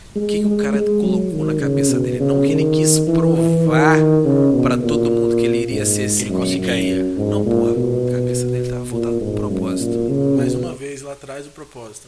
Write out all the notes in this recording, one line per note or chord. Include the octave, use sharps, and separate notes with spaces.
G#3
G#3
G#3
F#3
D#3
C#3
B2
C#3
D#3
E3
E3
D#3
C#3
B2
A#2
G#2
F#2
F#2
G#2
A#2
B2
A#2
G#2
F#2
A#2
C#3
B2